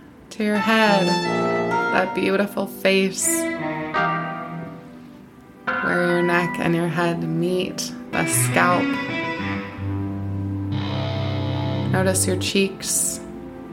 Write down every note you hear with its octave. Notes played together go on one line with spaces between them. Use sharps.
A4 A5
F3
A#1 E5
A#4 F5
E4
D#3
E3 D#4 G4 F5
B3 C5 F6
B5
E4
B2
B3
C#4
B4
E4
B4
G2
G2
C2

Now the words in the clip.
to your head, that beautiful face where your neck and your head meet, the scalp. Notice your cheeks,